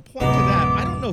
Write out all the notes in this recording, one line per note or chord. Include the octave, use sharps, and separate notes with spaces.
D1 F#2 C3 F3 G#3 B3 D#4 D6